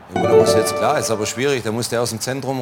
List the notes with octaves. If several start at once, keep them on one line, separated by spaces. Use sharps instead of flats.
F#5
D5
A4
E5
D5